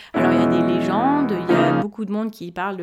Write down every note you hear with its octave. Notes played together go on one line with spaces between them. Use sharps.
E2 B2 G#3 C#4 E4
C#3 F3 A#3 D#4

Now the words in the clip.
Alors il y a des légendes, il y a beaucoup de monde qui parle de